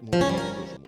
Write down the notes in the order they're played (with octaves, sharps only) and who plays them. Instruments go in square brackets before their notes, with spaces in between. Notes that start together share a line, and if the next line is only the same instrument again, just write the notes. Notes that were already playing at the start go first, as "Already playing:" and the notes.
[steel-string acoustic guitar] F3
C#4
G3
A#4